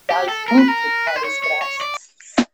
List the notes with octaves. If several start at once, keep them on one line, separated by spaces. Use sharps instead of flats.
G4
A4
A#4
B4
A#4
B4
C5
C#5
C#5
C#5
D5